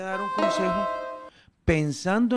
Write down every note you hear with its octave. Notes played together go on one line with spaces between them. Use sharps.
C5
D#4 E5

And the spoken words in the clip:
a dar un consejo pensando